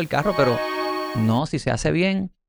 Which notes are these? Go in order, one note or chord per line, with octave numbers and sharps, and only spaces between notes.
D#4 F#4 D#5 G#5 C#6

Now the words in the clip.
el carro, pero no, si se hace bien.